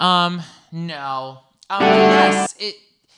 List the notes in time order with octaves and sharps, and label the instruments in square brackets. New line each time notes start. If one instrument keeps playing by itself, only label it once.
[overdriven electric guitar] D3 [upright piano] G3 [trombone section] A3 [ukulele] D#4 F#4 A4